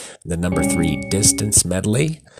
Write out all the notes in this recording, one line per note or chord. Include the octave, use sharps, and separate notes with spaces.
C#2 A#2 G3 C#4 G4 C#7